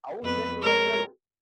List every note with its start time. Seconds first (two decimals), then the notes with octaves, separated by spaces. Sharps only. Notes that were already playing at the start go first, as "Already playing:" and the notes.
0.23 F2 B3 B4
0.61 G#3 A#4 C#5